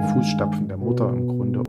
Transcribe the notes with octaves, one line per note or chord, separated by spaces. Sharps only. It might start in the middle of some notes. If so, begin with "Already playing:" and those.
Already playing: G2 D#3 G#3 F5 G#5
B2 B3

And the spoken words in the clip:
Fußstapfen der Mutter im Grunde,